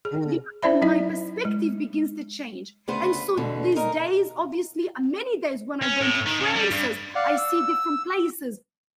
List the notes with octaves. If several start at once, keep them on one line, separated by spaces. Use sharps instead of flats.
G#4
C#4 E4 C5 D5 E5 B5
F#3 D#4 E4 D#5
G#3
D2 C#3 B3 B4 C5
E2 B2 D3
A#2 D#4 A#4
C#4
A2
D#3
C#3
G3
G2
D5 F5 F#5
E6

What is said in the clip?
Mm. You know, and my perspective begins to change. And so these days, obviously, many days when I go into trances, I see different places.